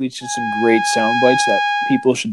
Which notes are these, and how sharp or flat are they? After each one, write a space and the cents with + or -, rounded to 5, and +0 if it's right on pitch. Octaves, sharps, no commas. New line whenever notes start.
G#5 -15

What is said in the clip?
Leach has some great sound bites that people should